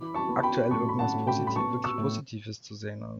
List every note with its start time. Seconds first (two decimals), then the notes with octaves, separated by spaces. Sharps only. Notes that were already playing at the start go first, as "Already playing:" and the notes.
Already playing: E3 B5 D6
0.14 A5 C#6
0.29 B3
0.43 G5 B5
0.71 A2 A5 C#6
0.89 B5
0.99 F#5 A5
1.14 A2
1.27 G5 B5
1.47 B5
1.55 B3 A5 C#6
1.84 C#6 E6
1.98 A2